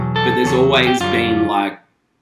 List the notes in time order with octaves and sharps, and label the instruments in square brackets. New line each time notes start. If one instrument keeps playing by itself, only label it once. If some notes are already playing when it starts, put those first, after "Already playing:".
Already playing: [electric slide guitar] E2 B2 F#3
A4
E2 C#3 F#3
G4
F#2 D3 G3 F4